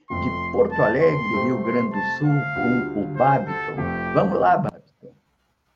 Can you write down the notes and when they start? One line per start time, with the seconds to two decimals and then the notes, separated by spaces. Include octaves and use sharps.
0.10 F1 F2 F3 A3 C6
0.72 A5
1.02 C6
1.32 C3 A3 C4 G4
1.63 C6
1.94 A5
2.24 F5
2.55 D2 D3 G3 F4
3.16 C5
3.47 A4
3.78 F1 F2 F3 A3 G4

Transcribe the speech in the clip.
de Porto Alegre, Rio Grande do Sul, com o Babiton. Vamos lá, Babiton.